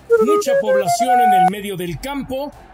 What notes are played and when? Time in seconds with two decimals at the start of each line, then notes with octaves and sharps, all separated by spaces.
0.10 A#4
0.18 A4
0.26 G#4
0.46 C#5
0.67 C5
0.86 F5
0.99 F5
1.06 F#5